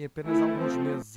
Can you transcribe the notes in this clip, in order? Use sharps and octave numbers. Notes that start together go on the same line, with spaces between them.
E3 A3 E4
F3 A3 C4